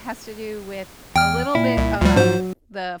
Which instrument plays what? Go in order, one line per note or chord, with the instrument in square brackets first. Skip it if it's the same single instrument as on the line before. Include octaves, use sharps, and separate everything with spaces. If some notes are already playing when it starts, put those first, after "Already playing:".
[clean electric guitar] E2 [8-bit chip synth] G5 F6
[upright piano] A#2 [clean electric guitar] E4
[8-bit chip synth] C2
[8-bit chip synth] D2 G3 [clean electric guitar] F3
[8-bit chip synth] G#2 C5 [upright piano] F#3